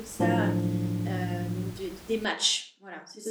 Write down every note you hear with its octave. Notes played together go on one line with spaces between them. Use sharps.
A2 F3 F#3 D4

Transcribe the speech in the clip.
de ça, euh, donc des matchs, voilà, c'est ça.